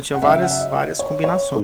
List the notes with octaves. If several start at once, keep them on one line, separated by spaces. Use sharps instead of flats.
F#5
F#2 C#3 F#3 E5
F#5
E5
D#5
C#5
C#5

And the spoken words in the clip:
Tinha várias, várias combinações.